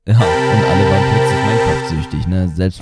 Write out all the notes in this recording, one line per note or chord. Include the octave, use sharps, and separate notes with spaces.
C3 A#4 G5 A5 B5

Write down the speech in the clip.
ja, und alle waren plötzlich Minecraft-süchtig, ne? Selbst